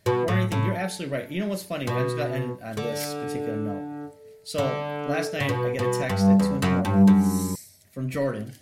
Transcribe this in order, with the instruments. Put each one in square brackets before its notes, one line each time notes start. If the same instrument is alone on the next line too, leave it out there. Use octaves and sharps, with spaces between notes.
[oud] B2
A2
A2
B2
D3
D3
C#3
B2
B2
G2
E2
F#2
G2
F#2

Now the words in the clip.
more anything, you're absolutely right. You know what's funny? I'm just going to end it on this particular note. So last night, I get a text at two in the morning from Jordan.